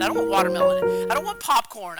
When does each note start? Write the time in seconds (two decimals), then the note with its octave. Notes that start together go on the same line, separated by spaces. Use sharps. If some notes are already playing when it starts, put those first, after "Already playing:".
Already playing: A2
0.15 A#4
0.37 F#3 C5
0.60 C#5
0.82 F#3 A#4